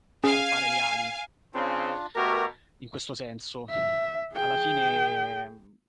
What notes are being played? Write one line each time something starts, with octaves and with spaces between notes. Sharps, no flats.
C#4 G#4 F5 G#5
C#3 C4 D4 F4
B2 A3 F#4 G4 A#4
E5
G#4 G5